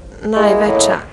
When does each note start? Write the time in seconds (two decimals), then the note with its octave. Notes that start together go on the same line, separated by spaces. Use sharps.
0.36 G#3 A#3 E4 D#5
0.68 A2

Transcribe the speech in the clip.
najveća